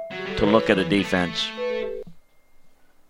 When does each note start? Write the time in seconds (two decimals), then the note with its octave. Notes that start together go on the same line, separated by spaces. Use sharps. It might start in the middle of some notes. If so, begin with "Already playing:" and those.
Already playing: E5
0.11 F#3
0.19 G4
0.26 G3
0.29 F#3 A4
0.39 D3 B4
0.47 E3 C#5
0.98 B3
1.03 A3
1.57 B4
1.70 A4
1.82 G4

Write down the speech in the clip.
to look at a defense.